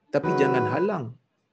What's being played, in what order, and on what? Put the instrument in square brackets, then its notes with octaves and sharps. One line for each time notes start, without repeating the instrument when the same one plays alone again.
[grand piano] D#3 F#3 G#3 [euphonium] F#4 [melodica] B4